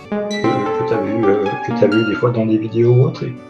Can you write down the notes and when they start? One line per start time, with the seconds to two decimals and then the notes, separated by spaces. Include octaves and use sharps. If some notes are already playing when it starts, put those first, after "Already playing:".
0.12 G#3
0.31 B6
0.44 C4
0.66 A4
0.94 C#4
1.23 G4
1.46 G#5
1.71 A#3
1.92 F6